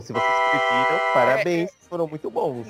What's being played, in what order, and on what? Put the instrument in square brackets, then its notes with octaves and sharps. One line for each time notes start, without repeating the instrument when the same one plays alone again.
[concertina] G4 B4 E5 B5 C6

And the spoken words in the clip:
Se vocês previram, parabéns, foram muito bons.